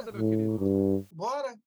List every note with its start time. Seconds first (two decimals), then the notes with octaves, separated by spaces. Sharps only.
0.14 A2
0.58 G2